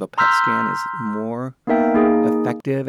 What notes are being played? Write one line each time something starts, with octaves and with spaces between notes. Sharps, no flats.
A#5 C6 E6 F6 G6 B6
A#3 B3 D#4 A#4 E5 G5
A#3 D#4 G#4